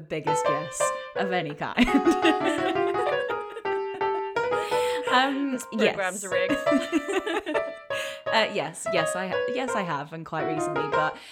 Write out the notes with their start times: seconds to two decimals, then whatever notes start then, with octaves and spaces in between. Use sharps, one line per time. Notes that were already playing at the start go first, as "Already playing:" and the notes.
0.27 A4 B4
0.45 C5 D5
0.80 C5 D5
1.16 B4 C#5
1.87 F#4 G#4
2.05 F#4 G#4
2.22 F#4 G#4
2.40 D4 E4
2.58 E4 F#4
2.75 F4 G4
2.94 F#4 G#4
3.07 D5
3.12 B4 C#5
3.30 G#4 A#4
3.65 G4 A4
4.01 G4 A4
4.36 A#4
4.43 B4
4.51 G#4 A#4
4.71 A4 B4
5.07 A#4 C5
6.32 B4 C#5
6.49 C#5 D#5
6.66 D5 E5
7.55 D5 E5
7.90 C#5 D#5
8.26 C#5 D#5
8.86 E5
8.97 C#5 D#5
9.32 B4 C#5
9.68 A#4 C5
10.39 E4 F#4
10.57 D#4 F4
10.76 G#4 A#4
10.92 A#4 C5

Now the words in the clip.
biggest yes of any kind. Um programs yes. are rigged Uh, yes, yes, I yes I have, and quite recently. But